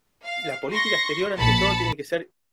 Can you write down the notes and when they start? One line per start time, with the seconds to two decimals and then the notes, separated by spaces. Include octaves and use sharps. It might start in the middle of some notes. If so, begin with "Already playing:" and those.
0.25 F5
0.72 C6 C#6 A#6
1.39 A#1 A5 B5 A6 C#7